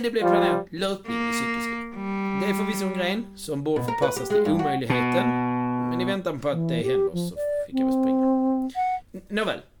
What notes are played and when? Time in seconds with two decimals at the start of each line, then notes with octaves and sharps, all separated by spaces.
0.22 F3 G3 F4
1.07 A#3
1.96 G3
3.76 B2
3.88 A#4
4.02 B4
4.16 G4
4.30 G#3
4.45 G2
4.59 F#4
4.90 B2
6.52 E3
6.83 G4
7.13 F3
7.36 D5
7.73 C4
8.76 F#5